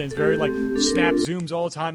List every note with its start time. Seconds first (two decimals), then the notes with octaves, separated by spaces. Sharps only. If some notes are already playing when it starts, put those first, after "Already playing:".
0.11 A4
0.17 A3 G4
0.46 C4
0.75 D4 A4
0.87 A#4
0.99 A4
1.05 F4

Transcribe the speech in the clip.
it's very like snap zooms all the time.